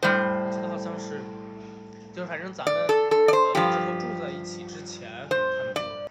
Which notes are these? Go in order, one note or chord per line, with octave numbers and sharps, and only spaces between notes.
A2 G3 C5
D5
A4
A4
D5
C5
G2 F3 G4
C5
D5